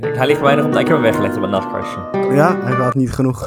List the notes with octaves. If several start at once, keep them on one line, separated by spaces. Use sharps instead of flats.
D3
D#3
B3
F#4
D#3
F4
D4
D#5
G3
F#4
D5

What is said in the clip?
Ik, hij ligt nog op... Ik heb hem weggelegd op een nachtkastje. Ja, hij had niet genoeg...